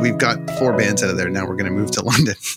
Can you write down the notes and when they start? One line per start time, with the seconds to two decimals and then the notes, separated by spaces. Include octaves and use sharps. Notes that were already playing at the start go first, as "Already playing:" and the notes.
Already playing: C#3 E3 D#5
0.48 E5
0.57 D#5
0.65 C#5
0.73 B2 F#3 B4
1.64 B2 F#3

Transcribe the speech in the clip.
We've got four bands out of there. Now we're going to move to London.